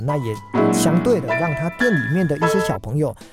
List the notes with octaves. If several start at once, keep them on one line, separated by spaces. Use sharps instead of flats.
B5
A#2 F#3 G#3 D4 E4
E5 B5 A6 D7
G#6 A6
A4 D#5 B5 E6 G#6